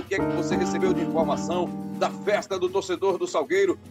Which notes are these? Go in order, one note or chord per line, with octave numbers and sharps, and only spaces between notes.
D3 A3 D#4 A#4
G3 D4 G4
D#3 A#3 D4
D#3 G3 D4 G4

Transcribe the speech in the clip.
O que é que você recebeu de informação da festa do torcedor do Salgueiro?